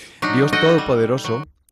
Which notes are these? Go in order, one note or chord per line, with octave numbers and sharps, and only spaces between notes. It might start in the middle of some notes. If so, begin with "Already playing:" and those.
F#3 D4 D#4
F#4 A4 D#5 F#5 G5
G3
F#3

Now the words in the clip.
Dios Todopoderoso,